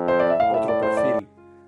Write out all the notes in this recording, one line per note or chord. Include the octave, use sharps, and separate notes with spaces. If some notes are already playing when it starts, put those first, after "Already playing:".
Already playing: F2
C5
D5
E5
A2 F5
E5
D5
C5
D5